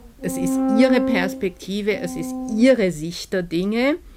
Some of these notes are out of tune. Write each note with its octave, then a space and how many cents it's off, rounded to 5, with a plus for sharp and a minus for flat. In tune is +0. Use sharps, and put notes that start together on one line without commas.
C4 +15
C4 -30